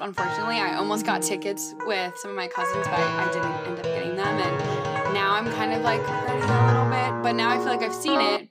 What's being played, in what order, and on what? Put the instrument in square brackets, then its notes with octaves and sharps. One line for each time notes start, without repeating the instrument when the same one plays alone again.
[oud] D#3 [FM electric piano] A#4
[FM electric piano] B4
B4
C#5
[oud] E3
[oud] D#3 [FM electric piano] C#5
[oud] E3
[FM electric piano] B4
B4
[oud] D#3
E3
[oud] D#3 [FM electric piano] C#5
[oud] C#3 [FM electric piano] C#5
[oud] D#3
C#3
D#3
[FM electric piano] C#5
[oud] E3 [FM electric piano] B4
[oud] D#3
D#3
[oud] C#3 [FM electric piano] B4
[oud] D#3
[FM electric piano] B4
[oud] C#3
[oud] G#2 [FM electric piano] A#4
[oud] A#2
[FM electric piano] G#4
F#4
C#4
D#4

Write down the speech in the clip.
Unfortunately, I almost got Mhm. tickets with some of my cousins, but I, I didn't end up getting them. And Yeah. now I'm kind of like regretting it a little bit. But now I feel like I've seen it.